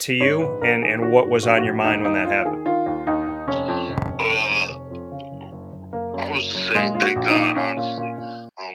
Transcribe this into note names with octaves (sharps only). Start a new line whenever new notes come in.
G#2 C#5
A#1 B4
A#1 A#4
D#3 G#4
D#3 F#4
G#2
A#1 F#4
F4
F#4
A#1
D#2 D#4
D#2 D#4
D#2 F4
D#3 G#4
D#3 F4
D#2
D#2 D#4
D#2
F1 C#4
F2
F1
F1
F1
F1
F1
F2
C#3
F#1
F#1
F#1
F#1 A#3
F#2
F#1
F#2
A#2 G#3
A#2 F4
F#4
A#1
F4
D#4
A#2
A#2 C#4
A#2
A#2
A#2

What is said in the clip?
to you and and what was on your mind when that happened? Uh, I was just saying, thank God, honestly. Um,